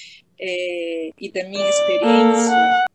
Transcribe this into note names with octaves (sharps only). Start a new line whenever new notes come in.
D5
A#3 A4
F#5